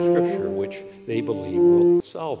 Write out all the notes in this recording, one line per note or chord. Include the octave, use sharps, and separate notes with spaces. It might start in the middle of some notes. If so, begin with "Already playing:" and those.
Already playing: F3 F4
G3 G4
D3 D4
F3 F4